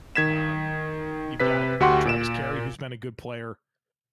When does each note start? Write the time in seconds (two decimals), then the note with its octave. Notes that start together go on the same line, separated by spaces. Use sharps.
0.15 D#3 G#6 B6 E7
1.40 C3 B4 B6
1.80 D2 F#4 G4 F#5 C6 C#6
2.05 A#2 D7 E7